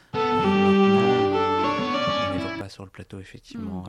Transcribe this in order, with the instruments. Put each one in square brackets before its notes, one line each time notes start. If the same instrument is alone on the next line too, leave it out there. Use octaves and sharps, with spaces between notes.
[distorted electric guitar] B3 [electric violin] A4
[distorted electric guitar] F#3
[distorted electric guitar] G3 [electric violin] G4
[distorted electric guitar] E4
D4
D4
[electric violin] A4
[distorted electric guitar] E4
[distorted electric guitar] D4 [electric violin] C#5
[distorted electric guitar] B3
[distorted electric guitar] C#4 [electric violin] D5
[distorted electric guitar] C#4
E4